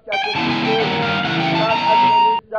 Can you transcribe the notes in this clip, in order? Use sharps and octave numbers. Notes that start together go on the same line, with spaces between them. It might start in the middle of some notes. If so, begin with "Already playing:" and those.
G5
G#5
C#3 E3 G#3 B3 A5
G#5
G5
G2 D#3 F#3 A#3 F#5
F5
C#3 E3 A3 F#5
G5
A5
B2 F#3 A#5